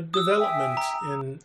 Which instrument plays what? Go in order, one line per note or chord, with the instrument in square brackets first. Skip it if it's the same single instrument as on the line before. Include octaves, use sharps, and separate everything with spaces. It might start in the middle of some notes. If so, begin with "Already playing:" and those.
[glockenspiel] D#6 E6
[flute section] E5 G5 G#5
[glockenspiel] A#5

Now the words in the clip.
development in